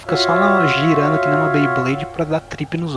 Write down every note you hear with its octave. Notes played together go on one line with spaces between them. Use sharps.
F4 F#4 C#5 E5 F5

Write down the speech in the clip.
ficam só girando que nem uma Beyblade pra dar trip nos